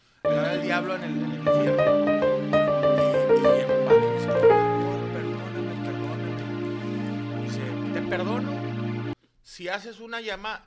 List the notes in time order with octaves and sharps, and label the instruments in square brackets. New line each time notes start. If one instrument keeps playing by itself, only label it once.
[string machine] D#3 A#3 D4 [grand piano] D5
[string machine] D3 G#3 D4 G4 [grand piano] D5
[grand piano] C5
D#5
D5
D#5
C5
D#5
[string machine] D3 G#3 C4 G4 [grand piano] D5
[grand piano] D5
D5
C5
A#4
D5
C5
C5
[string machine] A#2 F3 A#3 D4 [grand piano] A#4
[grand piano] D5
C5
A#4
G#4
[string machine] A#2 G#3 D4 F4